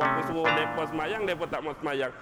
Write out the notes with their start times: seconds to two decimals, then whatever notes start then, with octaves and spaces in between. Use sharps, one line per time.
0.01 C3 A3 C#4
0.44 A#2 E3 D4 B4 A5 A#5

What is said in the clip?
Aku suruh mereka semayang mereka tak mau semayang.